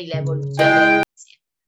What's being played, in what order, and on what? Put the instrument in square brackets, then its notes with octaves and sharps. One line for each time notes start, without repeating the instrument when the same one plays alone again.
[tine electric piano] C#3
[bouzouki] G#3 [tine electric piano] E4 G6 C7 [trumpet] G5